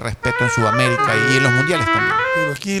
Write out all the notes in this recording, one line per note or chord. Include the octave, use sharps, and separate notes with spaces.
A#4
B4
A#4
A4
D5
C5
G#4
F4
F#4
E4
E4
F#4
A4
B4
C5